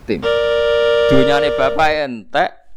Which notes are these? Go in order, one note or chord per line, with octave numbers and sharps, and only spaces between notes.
A#4 D5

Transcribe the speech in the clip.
Tim. Dunyane bapak entek,